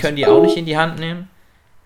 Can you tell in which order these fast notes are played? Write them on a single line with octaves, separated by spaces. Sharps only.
E5 G#4 E4 F4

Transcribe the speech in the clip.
können die auch nicht in die Hand nehmen.